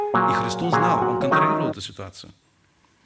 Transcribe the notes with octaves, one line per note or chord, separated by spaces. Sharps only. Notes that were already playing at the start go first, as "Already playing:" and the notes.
Already playing: G#4 G#5
A#2 F#3 A#3
F#5
A#2 F#3 A#3 G#4 G#5
G#5
F#4 F#5
C#5
D#3 F#3 C#4 D#4 E4 D#5